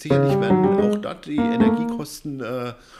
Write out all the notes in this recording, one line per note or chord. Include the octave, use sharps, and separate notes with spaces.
C#3
G3
F#3
G3
G#3
A#3
A3
A#3